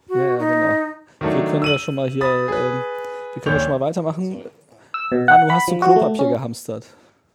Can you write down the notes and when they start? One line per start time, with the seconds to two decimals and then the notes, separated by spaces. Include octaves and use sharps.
0.09 F#4
0.39 D#4
1.21 D#3 F#3 A3 D4
1.62 E6 D#7 F#7
2.21 B5 D#6 A6
2.48 G#4 B4
3.46 A#1 D#2 C#5 G6 F7
4.94 E6
5.12 B2
5.28 F#5
5.50 B5
5.68 F3
5.82 F#4
5.96 A3
6.19 C#4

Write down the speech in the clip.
Ja, ja, genau. Wir können ja schon mal hier, ähm, wir können ja schon mal weitermachen. Anu, hast du Klopapier gehamstert?